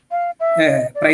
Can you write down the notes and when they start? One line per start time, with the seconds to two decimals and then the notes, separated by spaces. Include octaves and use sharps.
0.11 F5
0.40 E5
0.67 D#5
0.95 D5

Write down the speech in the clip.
É, para